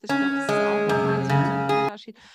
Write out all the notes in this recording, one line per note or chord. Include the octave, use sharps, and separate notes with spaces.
C#4
G#3
F#2
C#3
G#4